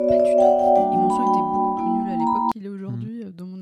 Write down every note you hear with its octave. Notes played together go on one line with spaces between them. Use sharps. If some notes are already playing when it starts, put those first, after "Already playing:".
Already playing: B3 F#4 C#5 D5
E5
D5
E5
G5
F#5
G5
G3 A#3 D4 F#4 G5
B5
G5
A#3 E4
A#5
B5